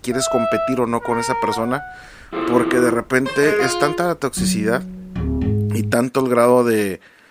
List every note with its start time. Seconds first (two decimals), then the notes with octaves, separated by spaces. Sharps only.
0.13 E5
1.01 A#4
1.53 F#5
2.33 E4 F4 G4 A4 C5
3.26 C5
3.42 G#3
3.59 F4
4.37 F#3
5.15 D1
5.41 G#2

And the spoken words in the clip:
quieres competir o no con esa persona porque de repente es tanta la toxicidad y tanto el grado de